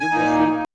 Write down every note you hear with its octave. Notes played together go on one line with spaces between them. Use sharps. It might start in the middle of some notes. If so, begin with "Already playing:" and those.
Already playing: G#5
A#2 A#3 D#4